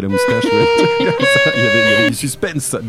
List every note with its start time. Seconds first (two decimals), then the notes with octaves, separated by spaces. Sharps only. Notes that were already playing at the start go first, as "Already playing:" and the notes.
0.11 B4
0.47 A#4
1.20 C#5
1.57 C#5